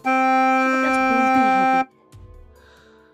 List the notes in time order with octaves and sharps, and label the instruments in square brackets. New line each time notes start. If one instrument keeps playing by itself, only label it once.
[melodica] C4 G5